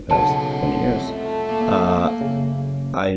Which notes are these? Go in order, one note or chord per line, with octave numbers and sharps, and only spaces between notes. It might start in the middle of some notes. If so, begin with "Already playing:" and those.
B1 C#3 A4 C#5 F#5 A5
C2 F2 A3
A#3
F#1 C#3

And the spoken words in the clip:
past 20 years. Uh, I